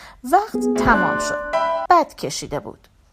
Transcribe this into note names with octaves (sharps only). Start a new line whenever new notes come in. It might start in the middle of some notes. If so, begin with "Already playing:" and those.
B3 G#4
D2
D4 C6 F#6
E5 G5 B5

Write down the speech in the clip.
وقت تمام شد. بد کشیده بود.